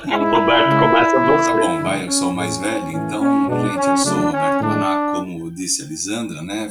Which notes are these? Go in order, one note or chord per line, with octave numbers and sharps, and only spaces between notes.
G#2 G#3 E4
C#3 G#3
C#3 E3 A3
F#2 C#3 E3 G#3 D4
C#4
A2 G#3 C#4
A2 E3 A3 C#4
C#4
B2 G#3 D4
C#4
C#3 F#3 A3 D4
C#4
A2 G#3 D4